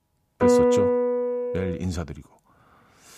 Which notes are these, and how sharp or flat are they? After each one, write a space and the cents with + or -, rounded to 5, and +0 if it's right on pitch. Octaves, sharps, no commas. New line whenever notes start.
B3 -10